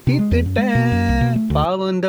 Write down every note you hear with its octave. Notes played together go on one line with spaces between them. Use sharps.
C3
G#3
E2
F#2
G#3
B2
F#2
C2
B2
A3
D2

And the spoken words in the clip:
தீத்துட்டேன். பாவந்த